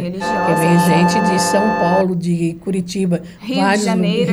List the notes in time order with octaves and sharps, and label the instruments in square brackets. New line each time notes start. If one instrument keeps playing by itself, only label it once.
[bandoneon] G2 F3 A5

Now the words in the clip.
religiosa, Porque vem é gente de. São Paulo, de Curitiba, Rio de vários Janeiro.